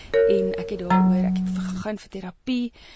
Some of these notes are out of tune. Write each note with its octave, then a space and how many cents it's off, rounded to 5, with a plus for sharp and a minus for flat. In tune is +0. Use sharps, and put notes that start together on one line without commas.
A#4 -25 C#5 +0
F#3 +0 A#5 +0 E6 +40